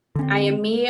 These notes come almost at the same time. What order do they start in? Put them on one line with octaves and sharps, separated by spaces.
D3 C#4 C4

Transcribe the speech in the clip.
I am me.